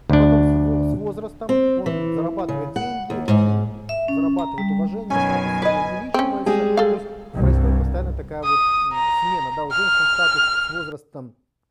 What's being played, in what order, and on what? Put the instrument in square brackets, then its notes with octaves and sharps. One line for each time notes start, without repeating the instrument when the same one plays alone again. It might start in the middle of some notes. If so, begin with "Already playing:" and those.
[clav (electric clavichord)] D2 D4
[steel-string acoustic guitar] C4
E3
C#3
F#5
D#2
G#2
[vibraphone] E5
C#4
A#5
G3
[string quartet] F#2 B2 D#3 [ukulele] C#4 [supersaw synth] G#5
[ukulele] B4 D#5
[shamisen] C4 C#4
[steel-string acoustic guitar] G3 G#3 G#4
[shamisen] A4 F5
[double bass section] C2 G2
[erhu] D#6
A#5
F6